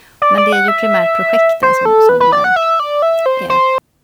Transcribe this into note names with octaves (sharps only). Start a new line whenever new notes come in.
D5
D5
F#5
E5
C5
A4
B4
B4
D5
F#5
E5
D5
E5
C5
C5